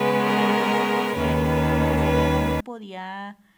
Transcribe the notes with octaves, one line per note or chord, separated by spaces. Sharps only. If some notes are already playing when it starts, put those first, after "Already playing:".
Already playing: C#3 G#3 B3 B4
A#4
D#2 D#3 A#3 C#4 B4
B4